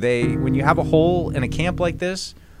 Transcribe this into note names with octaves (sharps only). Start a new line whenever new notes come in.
D1 C3 D#3